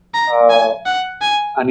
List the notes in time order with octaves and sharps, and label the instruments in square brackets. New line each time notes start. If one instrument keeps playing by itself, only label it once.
[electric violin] A#5
G#5
F#5
G#5